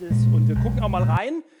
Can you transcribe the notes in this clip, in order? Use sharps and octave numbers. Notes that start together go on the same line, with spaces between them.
A#2 G#3
B1
A#2